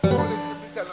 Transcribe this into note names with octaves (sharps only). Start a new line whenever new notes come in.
G3
B3
D4